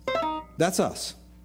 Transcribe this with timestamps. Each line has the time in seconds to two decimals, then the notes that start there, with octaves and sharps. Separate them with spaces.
0.08 C5
0.15 E5
0.22 D#4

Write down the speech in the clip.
That's us.